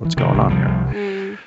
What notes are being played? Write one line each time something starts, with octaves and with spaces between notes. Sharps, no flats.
E3
C3 D#3
C2
C3 F3 G3
C2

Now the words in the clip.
What's going on here? Mm.